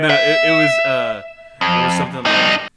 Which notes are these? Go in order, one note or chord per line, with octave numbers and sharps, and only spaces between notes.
E5
F2
G2 D#4